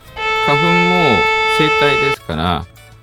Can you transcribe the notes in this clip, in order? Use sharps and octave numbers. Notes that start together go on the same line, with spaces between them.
A4